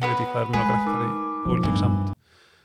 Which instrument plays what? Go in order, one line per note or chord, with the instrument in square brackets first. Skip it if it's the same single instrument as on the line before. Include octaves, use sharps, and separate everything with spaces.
[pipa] F#3 B3 B4
[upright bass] G#3 [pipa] G#4 B4
[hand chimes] D#4 A#4 D6
[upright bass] C3 F#3 [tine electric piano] F3
[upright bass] D1 B3 [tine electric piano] G2 [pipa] E3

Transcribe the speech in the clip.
Ég veit ekki hvað er, mér langar ekki að fara í pólitík samt.